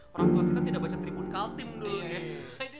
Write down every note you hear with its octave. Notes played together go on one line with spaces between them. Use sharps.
D#2 D3 F3 F#3